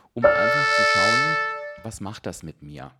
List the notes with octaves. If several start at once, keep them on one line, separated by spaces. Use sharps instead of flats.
A4 D5 F6